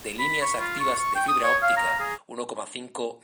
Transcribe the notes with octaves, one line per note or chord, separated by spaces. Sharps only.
B5
C#6
F4
C#6
C#6
G5
D#6
C#5
F5
A#5
G#4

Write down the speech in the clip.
de líneas activas de fibra óptica, 1,5